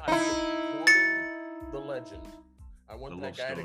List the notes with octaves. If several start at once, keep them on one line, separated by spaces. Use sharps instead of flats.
D#4 E4
A6 C#7